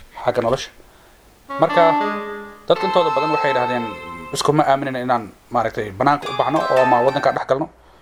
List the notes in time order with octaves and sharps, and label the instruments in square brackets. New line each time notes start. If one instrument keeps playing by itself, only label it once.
[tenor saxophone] C#4
D4
G#3
[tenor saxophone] A4 [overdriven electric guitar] C5 [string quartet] E6
[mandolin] G#4 D6
C5 E5
A4 D#5 A5
G5